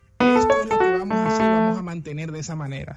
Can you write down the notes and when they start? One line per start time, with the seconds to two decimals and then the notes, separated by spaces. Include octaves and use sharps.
0.20 B3
0.36 A4
0.50 C#5
0.71 A4
0.80 F#4
1.10 A3
1.26 A3
1.40 A3